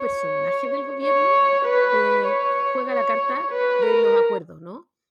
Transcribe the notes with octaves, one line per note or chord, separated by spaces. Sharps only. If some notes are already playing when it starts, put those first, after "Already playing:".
Already playing: C#5
C#5
B4
C#5
C#5
B4
A#4